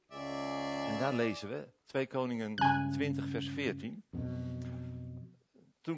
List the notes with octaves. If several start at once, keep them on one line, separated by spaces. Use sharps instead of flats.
C#2 G#4 D5 E5
G2 C#3 G#3 G#5 F#6
F2 B2 F#3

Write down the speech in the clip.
En daar lezen we 2 Koningen 20 vers 14. Toen